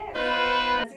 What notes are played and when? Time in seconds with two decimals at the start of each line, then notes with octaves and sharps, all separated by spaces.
0.15 B3 D#4 F4 B4 C5